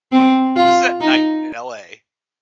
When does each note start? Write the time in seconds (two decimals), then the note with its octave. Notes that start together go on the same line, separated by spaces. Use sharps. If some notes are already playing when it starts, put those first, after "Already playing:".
0.12 C4
0.56 F4
1.01 D#4